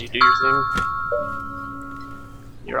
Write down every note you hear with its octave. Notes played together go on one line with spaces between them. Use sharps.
C#6 E6 F6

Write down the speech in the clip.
you do your thing? Your